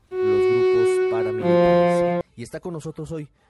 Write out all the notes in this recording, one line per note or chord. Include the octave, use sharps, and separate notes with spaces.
F#4
F3